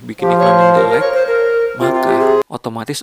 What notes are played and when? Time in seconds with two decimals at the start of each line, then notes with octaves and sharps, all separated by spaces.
0.22 F3 G4
0.39 C#5
0.57 C5
0.75 A#4
0.88 A#4
1.01 C#5
1.14 C5
1.27 A#4
1.80 C3 F4
1.94 F4
2.07 G4
2.20 G#4